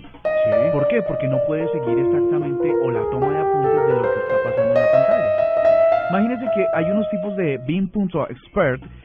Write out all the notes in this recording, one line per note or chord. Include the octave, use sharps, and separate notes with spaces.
D#5
D5
D5
D#5
D5
A#4
F4
F4
B4
A#4
G#4
G4
A4
A#4
B4
C5
C5
C5
C#5
D#5
E5
D#5
E5
D#5
E5
F5
E5
D#5